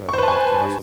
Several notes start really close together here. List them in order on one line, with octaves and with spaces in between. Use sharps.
C#6 C5 B4 A5 G#5